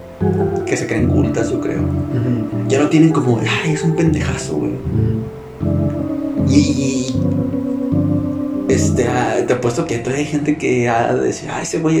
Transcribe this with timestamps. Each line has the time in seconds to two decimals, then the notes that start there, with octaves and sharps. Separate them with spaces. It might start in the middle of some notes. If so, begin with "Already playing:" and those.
0.21 G2 E3 G3 F#4 G#4
0.36 G#4
0.40 F4 G4
0.60 E4 F#4
0.79 E4
0.91 D#4
0.98 F2 C#3 F#3
1.04 D4 E4
1.75 F2 C#3 F#3
2.52 A#2 G3 D4 E4
2.72 D#4 F4
2.84 G4
2.91 E4 F#4
3.10 F#4 G#4
3.29 A#2 G3 A#4
3.40 A4
3.49 G#4
3.60 G4 A4
4.07 E2 C#3 F#3
4.84 E2 C#3 F#3
5.60 F#2 C#3 E3 G#3 D4 E4
5.99 C#4 D#4
6.37 F#2 C#3 E3 G#3 C4 D4
6.57 B3 C#4
6.76 B3 C#4
6.96 C4
7.15 G2 D3 F3 B3 C#4
7.53 B3 C#4
7.92 G2 D3 F3 C4 D4
8.69 F#2 D#3 G#3 C#4 D#4
8.88 D4 E4
9.08 D4 E4
9.27 E4 F#4